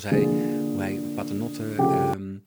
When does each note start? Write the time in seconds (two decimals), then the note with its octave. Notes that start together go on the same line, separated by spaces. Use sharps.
0.12 D3 F3 A#3 G#4
1.78 C#3 F3 A3 G4